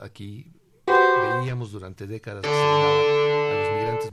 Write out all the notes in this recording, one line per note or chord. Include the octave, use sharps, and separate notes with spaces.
F#4 G4 B4 C5
A4 D5